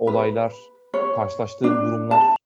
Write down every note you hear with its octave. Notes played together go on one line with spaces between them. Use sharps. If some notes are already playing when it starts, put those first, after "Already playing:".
B4
C#5
D4
A5